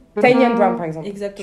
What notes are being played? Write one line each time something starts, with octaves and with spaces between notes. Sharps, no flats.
G#3
A3
D3
A#3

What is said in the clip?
Tiny and Brown, par exemple. exactement.